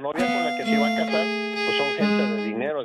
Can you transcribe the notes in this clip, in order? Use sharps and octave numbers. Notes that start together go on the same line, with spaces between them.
B3 F5
A3 F5
G#4
G#4
G#3 G#4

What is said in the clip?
novia con la que se iba a casar, pues son gente de dinero